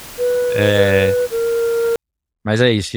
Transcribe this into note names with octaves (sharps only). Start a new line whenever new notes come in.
B4
B4
A#4